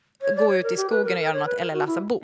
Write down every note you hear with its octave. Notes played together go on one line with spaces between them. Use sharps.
C#5
D5
C#5
A#4
G4
B4
A#4
A#4
C#5
B4
A#4
F#4
E4